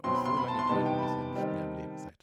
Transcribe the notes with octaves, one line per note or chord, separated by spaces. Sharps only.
B2 F#3 C4 C6
B5
C6
B5
A5
C6
C3 E3 G3 B3 D#4 A5
G5
B5
A5
D#3 G3 C4 D#4